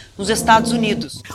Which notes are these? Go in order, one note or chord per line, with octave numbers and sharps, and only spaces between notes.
D2 E3 A3 A#3 C4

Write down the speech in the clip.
nos Estados Unidos.